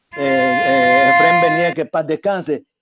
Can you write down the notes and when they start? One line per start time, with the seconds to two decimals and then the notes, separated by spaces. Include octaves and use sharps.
0.16 F4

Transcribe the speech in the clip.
eh, eh, Efren Benier, que paz descanse,